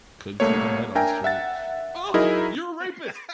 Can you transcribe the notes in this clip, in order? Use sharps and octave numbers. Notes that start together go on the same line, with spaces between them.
C2 A3 A#3 C#5
D4 A#4 E5 G5 G#5 A#5
E5 F#5 A6
F#3 D#4 E4 G#4 A#4 D#5